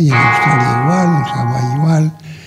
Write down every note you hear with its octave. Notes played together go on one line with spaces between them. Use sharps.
B1 A#2 G#3 F#4